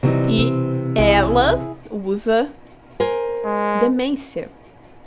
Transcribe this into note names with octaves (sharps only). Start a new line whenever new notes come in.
C3 E3 F#3 G3 D#4
B2 C4
B1 E4 G#4
A#4 C5 G#5
G#3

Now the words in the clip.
E ela usa demência.